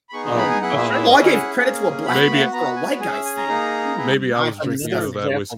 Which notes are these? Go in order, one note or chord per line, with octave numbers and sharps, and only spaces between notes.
B5
B3 D#4 G#4 C#6
D#5
B5
G#5
B3 E4 G#4 F#5
E5
E5
C#4 E4 G#4 D#5
G#5
F#5
A#3 C#4 G#4
B3 F#4 B5
B3 F#4 A#5
G#5
C#4 G#4 G#5
E5
G#5
A#5
A#3 D#4 G#4
B3 E4 G#4